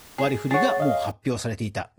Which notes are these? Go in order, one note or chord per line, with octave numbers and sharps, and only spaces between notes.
G#4
G#4 C#5 F#5 A6
D#5 F5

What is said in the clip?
割り振りがもう発表されていた。